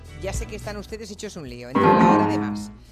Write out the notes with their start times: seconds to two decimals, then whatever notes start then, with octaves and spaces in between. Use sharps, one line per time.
1.75 G2
1.83 F3
1.92 A2
2.00 F3
2.09 G#2